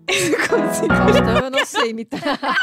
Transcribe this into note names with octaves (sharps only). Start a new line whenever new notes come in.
C#5
E3 G#3 B3 E4
B1 E2 F#3 B3 C#4 C#6 F6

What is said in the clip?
Eu Não, Faustão eu não sei imitar.